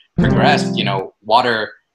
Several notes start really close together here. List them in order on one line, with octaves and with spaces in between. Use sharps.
F3 A3 C3 G3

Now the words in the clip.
progressed, you know, water